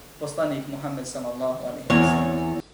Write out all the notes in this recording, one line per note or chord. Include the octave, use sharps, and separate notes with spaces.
E2 C#5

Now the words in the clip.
poslanik Muhammed sallallahu alaihi wa sallam.